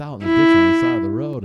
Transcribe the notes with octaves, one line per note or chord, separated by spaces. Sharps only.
E4